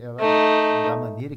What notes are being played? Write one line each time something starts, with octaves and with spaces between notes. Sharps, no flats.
A3 D#4